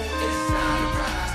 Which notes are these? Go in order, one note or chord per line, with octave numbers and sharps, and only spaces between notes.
D#4 C5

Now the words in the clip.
it's time to ride.